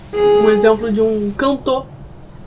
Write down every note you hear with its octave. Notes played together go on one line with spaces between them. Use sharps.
G#4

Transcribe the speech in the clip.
Um exemplo de um cantor